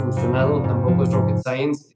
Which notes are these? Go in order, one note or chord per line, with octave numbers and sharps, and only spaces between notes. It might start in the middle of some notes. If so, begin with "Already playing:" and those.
Already playing: G#2 C3
F2
F3
G#2
F3
G#2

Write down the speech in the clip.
funcionado. Tampoco es rocket science.